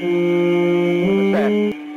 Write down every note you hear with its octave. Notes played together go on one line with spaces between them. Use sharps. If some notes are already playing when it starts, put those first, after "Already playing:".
Already playing: F3
G3
G#3